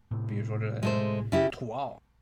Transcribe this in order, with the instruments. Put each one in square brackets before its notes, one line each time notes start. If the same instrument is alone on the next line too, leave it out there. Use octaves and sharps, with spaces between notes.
[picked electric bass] A2 C3
[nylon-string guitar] G#3 A3 C5
C#3 E4 G4